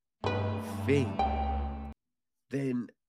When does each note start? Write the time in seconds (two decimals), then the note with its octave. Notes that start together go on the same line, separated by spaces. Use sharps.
0.24 G2 D#3 A3 B4
1.19 C#2 G5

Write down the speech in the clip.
thing, then